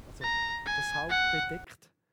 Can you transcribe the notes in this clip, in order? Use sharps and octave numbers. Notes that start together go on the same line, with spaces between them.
A#5
G#5
F#5